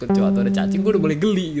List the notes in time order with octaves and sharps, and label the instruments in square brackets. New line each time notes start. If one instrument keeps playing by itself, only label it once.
[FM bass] G3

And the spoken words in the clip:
kecoa tuh ada cacing gue udah mulai geli